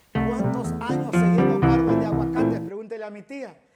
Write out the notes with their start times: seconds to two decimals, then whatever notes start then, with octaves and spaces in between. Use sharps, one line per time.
0.15 C2 A3
0.39 C3 G3
0.64 E2
0.89 D3 F3 C4
1.13 E2 F3
1.38 D3 F3 G3 C4
1.62 C2 E3
1.87 A#2 A3 C4 E4
2.12 C2
2.36 A#2 A3 C4 E4